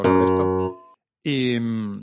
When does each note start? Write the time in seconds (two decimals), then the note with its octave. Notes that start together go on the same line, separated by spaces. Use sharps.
0.04 F#2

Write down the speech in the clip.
hablar de esto. Y,